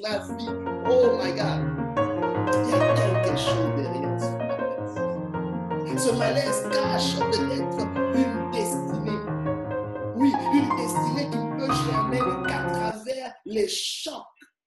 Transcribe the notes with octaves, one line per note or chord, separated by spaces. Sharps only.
F#2
A#3
F#2 A#4
F3 A#4
F#2 A#4
A#3 C5
C#3
D#2
C#3
A#3
G#2 C#5
F3
A#4
G#2
C5
G#2
A#2 C#5
D#5
A#2 C#5
D#5
C#5
F#3 D#5
C#5
C2
A#2 C#5
A#3
F3
A#2
A#3 C#5
A#3 D#5
C#5
A#3 C5
G#2
F2 C5
D#3
F2 A#4
A#3
D#3 A#4
C3
C5
C#2
D#5
C3
G#3 C5
G#3
C5
F2
C#3
F#2 A#4
C#3
F3
F#2
F#2 C5
A#3
F3
F3
C#3
D#2
G#3
D#2
G#2 C#5
G#2
C5
G#2
C5
G#2
G#2 A#5
F3 G#5
A#5
G#2
C6
F3
D#3 A#5
D#3
A#3
D#3
C#2 D#6
C#2
C#6
C3
D#6
F#3
C#2 F#6
F3